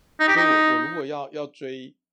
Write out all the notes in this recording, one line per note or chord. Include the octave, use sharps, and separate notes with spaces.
D#4
G4
D#4